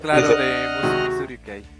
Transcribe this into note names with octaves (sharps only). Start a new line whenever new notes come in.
D4 G4 D#5 F#5 F6
C3 D#3 G#3 F#4